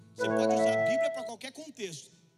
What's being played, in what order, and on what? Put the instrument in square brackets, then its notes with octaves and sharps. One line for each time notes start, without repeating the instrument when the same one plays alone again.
[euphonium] A2 [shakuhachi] B4
[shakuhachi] C#5
F#5
E5